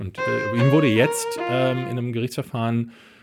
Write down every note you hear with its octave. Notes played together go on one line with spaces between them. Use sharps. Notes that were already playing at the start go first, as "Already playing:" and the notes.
C5
C#5
A#4
F4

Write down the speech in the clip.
Und äh, ihm wurde jetzt ähm, in einem Gerichtsverfahren